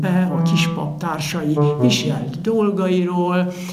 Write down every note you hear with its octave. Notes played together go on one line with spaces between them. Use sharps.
E3
D3
B2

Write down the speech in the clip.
be a kispap társai viselt dolgairól,